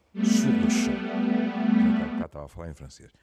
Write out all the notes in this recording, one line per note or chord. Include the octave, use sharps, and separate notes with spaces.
G3 A3 B3